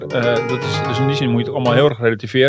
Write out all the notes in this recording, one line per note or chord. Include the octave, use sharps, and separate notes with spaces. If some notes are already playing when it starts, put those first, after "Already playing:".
Already playing: F#2 D3 F#4
A#4
G#4
A#4
B4
G#2 D#3 A#4
G#4
F#4
G#4
D3 F#4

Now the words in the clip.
Eh, dat is, dus in die zin moet je het allemaal heel erg relativeren.